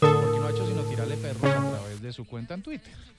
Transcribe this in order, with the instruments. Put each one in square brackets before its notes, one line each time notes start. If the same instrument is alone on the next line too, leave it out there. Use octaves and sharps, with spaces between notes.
[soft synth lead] A2 [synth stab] D3 A4 [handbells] A#4 D#6
[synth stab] C#3 C#4